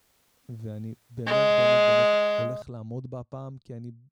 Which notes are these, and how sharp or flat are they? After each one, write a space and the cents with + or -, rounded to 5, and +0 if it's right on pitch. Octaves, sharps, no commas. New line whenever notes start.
G#3 +5